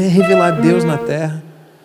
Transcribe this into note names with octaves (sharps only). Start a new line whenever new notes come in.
E5
A#3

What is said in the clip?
é revelar Deus na terra